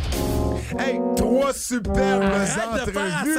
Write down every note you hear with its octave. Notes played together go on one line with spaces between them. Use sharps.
F3 F#3 G#3 C4 C#4
F#3 A#3 B3
D3 G3